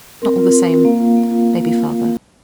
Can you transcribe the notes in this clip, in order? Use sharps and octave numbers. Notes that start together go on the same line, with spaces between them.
C4 A#4
F4
C4
F4
A#3 F5
F4
A#3
F4